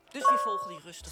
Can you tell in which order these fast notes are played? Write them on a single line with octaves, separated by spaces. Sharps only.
C5 C#6 D5